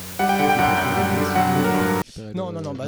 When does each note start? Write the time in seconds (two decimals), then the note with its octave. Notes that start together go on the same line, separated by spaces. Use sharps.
0.19 G3 F#5
0.29 G5
0.39 D3 F#5
0.49 G5
0.58 F#2 F#5
0.77 F#2 G5
0.97 G3
1.17 D3
1.35 F#3 F#5
1.55 D3
1.64 A#4
1.74 G2